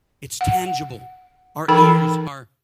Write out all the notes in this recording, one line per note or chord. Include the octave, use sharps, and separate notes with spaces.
F#5
E3 D#4 A4 A#4 G5 B5